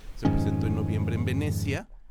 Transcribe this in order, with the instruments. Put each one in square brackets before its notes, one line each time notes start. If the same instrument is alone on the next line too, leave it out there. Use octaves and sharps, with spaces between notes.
[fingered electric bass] F2 G#2 D#3 C#4